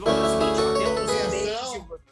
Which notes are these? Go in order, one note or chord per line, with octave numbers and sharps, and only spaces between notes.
D2 D3 A3 C#4 E4
E4
E4 G#4
F#4 A4
C#5
B4
A4
G#4 B4